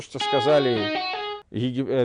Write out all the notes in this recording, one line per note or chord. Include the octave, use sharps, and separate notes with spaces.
G#4
F#4
D#4
F#4
G#4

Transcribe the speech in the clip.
что сказали э,